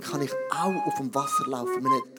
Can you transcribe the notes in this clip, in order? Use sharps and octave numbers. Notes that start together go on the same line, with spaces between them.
F4
C5
G#5
D#6
F#4
C6